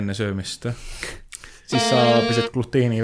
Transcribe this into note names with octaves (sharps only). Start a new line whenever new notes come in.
A3 A#4 F5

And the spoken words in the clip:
enne söömist. siis sa pesed gluteeni